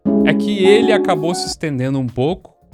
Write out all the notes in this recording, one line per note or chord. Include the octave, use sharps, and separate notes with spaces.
G#3 C#4 E4 G4
C#4 F#4 G#5
D4 F#4 G#5
F#5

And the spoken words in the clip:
é que ele acabou se estendendo um pouco,